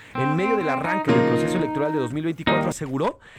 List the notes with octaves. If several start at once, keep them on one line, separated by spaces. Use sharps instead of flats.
C4
C4
C4
D#4
C#3 F3 A#3 D#4 F4 A#4
D#3 G3 A#3 D#4